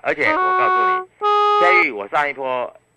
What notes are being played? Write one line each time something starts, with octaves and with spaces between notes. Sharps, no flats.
D#4
F#4
G#4